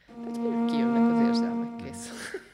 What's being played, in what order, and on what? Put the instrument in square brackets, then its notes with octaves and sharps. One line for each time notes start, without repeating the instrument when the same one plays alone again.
[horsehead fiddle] A#3